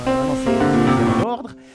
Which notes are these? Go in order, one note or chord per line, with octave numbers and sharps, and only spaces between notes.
C4
A#3
D3
A#2
C3
A#2
A2